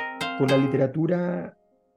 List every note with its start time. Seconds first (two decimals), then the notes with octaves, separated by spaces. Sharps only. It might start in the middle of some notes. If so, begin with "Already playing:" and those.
Already playing: C4 A#4 D#5
0.21 C5 F5
0.48 G#4 C5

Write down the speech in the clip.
con la literatura